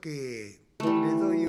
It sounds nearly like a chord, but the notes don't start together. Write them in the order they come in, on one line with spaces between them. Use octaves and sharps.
A3 E3 G3